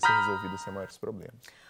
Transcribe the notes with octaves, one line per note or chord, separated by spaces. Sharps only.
A#5 B5 D#6 F6 G6 B6